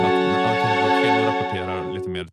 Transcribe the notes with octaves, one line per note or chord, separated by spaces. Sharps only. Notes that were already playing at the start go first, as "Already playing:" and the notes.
Already playing: F#3 C#4 A4 C#5 F#5 A5